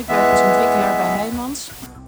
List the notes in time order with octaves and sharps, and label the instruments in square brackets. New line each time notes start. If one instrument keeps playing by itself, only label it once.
[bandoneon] E3 G#3 B3 E5